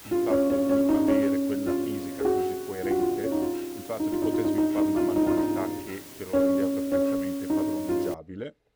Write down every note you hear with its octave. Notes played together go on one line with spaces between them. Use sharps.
F4
C#4
C#4
C#4
D#4
C#4
F4
G#4
F#4
F4
F#4
F4
C#4
D#4
F4
D#4
F4
D#4
F4
D#4
D#4
D#4
F4
D#4
F4
D#4
C#4
C#4
D#4
F4